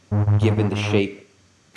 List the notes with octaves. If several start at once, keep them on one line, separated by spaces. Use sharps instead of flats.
G#2
G#2
G#2
G#2
G#2